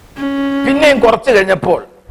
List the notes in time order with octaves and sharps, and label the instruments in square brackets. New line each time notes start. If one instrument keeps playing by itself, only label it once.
[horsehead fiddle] C#4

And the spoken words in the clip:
പിന്നെയും കുറച്ച് കഴിഞ്ഞപ്പോൾ